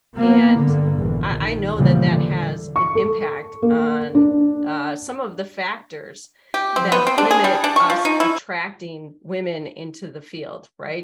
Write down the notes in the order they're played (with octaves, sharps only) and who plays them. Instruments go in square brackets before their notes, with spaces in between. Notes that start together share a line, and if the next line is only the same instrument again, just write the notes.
[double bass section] A#3 B3
G2 D3
A#1 E2
D#3
E2 A#2 C#3 E3 F3 G3
D3
[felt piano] C#6
A4
A#3
D4
[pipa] G4
C4
B3
C4
D4
G#4
G3
D4
C#6
F3
D#4
E4